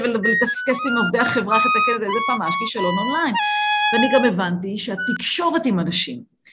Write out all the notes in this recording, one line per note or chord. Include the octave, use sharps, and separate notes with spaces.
A#6
G#6
F#6
C#6
D#6
F6
F6
D#6
B5
C#6
C#6
B5
A#5
G#5
F#6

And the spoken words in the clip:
ולתסכס עם עובדי החברה איך לתקן את זה, זה ממש כישלון אונליין. ואני גם הבנתי שהתקשורת עם אנשים,